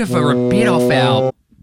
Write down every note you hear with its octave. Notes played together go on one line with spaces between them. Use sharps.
B2
C3